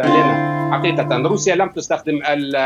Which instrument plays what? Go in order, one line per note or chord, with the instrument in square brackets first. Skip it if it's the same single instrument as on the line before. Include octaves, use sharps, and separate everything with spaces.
[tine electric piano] D3 [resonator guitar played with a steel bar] C4 F4 [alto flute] E4